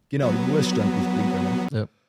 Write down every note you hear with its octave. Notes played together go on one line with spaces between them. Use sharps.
F#3 B3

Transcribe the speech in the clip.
Genau, die US-Standlichtblinker, ne? Ja.